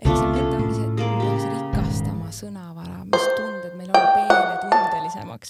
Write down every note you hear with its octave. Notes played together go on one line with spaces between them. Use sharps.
C#2 C3 A3 B3 D4 F4
C#4 A4
A2
G#3 A#3 D5
C#3 G4
D#1 G#2
C5
G5
F#5
A5